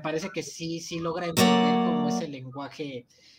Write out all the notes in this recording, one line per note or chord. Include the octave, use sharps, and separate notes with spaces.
F#3 A3 A#3 C#5 D5 F#5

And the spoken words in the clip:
parece que sí, sí logra entender cómo es el lenguaje